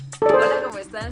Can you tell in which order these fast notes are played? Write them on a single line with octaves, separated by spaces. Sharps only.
A4 D5 G#4 C5